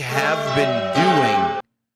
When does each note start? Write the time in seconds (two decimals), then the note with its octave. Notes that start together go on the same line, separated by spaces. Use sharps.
0.09 G3 A3
0.47 F#3 E5
0.94 G#3 C4 G4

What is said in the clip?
have been doing